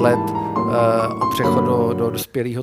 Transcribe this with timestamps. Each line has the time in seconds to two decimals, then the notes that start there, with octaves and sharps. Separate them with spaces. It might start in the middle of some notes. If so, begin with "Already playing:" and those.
Already playing: G#2 E3 G3 A#3 B5
0.13 A5
0.35 A#5
0.56 A2 F#3 A#3 C6
0.78 C6
1.00 C#6
1.21 C6
1.43 G2 D3 F#3 A#3 B5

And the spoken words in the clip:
let uh, o přechod do, do dospělého